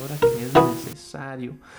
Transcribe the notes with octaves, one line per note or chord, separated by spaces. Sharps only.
A#4
E3 F#4 B4 D#6